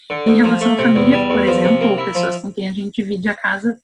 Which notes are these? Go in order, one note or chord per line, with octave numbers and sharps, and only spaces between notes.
D3
D2
F3
A3
C3
E2
G3
E2
F3
C3
A#3
E4
F3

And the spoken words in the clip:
Em relação à família, por exemplo, ou pessoas com quem a gente divide a casa,